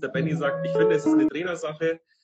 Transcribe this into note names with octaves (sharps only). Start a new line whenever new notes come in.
E3
C#5
A4
D#4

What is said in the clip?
Der Benny sagt, ich finde, es ist eine Trainersache.